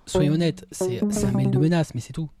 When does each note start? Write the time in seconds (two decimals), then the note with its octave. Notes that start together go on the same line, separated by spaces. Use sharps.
0.15 F#3
0.81 F#3
1.02 G#3
1.16 G#3
1.23 G3
1.34 G3
1.45 G3
1.56 F#3